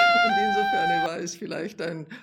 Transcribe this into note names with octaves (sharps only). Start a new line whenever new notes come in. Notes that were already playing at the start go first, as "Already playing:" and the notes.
Already playing: F5
G5